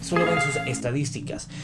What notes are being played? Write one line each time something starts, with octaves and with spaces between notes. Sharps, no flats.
G#4
F5
F5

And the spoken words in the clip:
solo ven sus estadísticas.